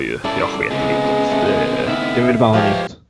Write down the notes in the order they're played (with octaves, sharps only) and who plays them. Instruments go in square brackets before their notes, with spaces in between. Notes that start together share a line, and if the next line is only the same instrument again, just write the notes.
[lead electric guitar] G3 C#4 [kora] E4 A4 [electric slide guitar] D5
[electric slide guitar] C#3 F4 G#4 [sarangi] G#3 [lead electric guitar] B3 C4
[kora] A3
[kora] D#3 E4 [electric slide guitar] E5
[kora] F3 G#3 G4 [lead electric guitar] B4 C#5